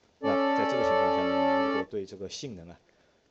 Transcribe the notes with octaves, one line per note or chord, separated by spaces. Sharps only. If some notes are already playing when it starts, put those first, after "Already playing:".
C#4 A4 D5